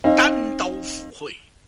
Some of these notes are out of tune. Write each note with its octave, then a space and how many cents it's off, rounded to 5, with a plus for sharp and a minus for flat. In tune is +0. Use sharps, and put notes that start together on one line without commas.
C4 +40 D#4 +0 F5 +0